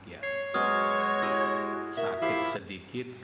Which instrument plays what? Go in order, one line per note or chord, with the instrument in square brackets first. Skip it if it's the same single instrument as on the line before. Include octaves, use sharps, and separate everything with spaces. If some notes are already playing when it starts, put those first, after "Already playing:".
[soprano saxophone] C#5 [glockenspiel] C7
[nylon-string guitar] F#3 B3 C4 [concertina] G#3 F#4 [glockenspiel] D#6 F6 G#6
[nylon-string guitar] E4 G4 G#5 [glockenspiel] C#6 E6 A#6
[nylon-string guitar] F#4 A#4 E5
[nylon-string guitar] F3 [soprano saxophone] E4 [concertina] G4 F5